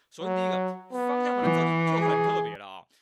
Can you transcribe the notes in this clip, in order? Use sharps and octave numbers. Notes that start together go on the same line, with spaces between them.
F#3
B3
E3
G#4